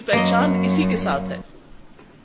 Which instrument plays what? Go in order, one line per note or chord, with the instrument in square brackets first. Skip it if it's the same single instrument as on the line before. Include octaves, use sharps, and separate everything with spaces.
[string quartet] F#2 [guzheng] A#3 D#5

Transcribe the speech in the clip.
پہچان اسی کے ساتھ ہے۔